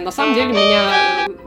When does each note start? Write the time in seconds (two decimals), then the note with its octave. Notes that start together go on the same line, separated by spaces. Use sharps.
0.19 A3
0.53 D5 D#5
0.90 G4 G#5